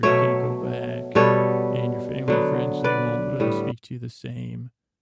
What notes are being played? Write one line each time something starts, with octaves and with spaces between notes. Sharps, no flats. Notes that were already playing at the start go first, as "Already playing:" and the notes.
B2 F#3 A3 C#5 E5
B2 G3 B3 A4 C#5
D3 F#3 B3
B4 D5
A2 G3 B3